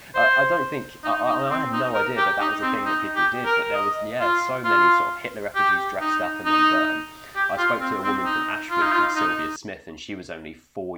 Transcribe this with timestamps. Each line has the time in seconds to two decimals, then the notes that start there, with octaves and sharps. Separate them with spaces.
0.15 C5
1.04 D#4
1.28 D#4
1.51 C4
1.73 D#4
1.94 A#4
2.18 G4
2.40 D#4
2.63 C4
2.85 D#4
3.16 G4
3.46 A#4
3.75 D#5
4.21 F4
4.65 F4
5.55 G4
6.01 D#4
6.45 D#4
7.36 G4
7.58 F4
7.81 C4
8.03 C4
8.25 D#4
8.70 F4
8.82 D#4
8.92 F4
9.16 D#4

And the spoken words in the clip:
Uh, I don't think I, I, had no idea that that was a thing that people did, but there was yeah so many sort of Hitler effigies dressed up and then burnt. I spoke to a woman from Ashford called Sylvia Smith, and she was only four